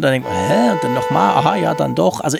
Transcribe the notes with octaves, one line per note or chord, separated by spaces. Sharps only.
A4 B4